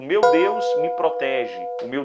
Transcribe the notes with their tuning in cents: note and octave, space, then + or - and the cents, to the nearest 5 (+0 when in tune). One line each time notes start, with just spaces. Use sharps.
B4 +0 F5 +30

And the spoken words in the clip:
meu Deus me protege, o meu